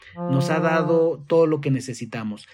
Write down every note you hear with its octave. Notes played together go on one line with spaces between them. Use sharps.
F3